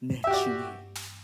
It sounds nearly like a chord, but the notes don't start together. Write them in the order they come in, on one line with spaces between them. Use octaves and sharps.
E5 G4 F#4 D5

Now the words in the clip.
ねえチミ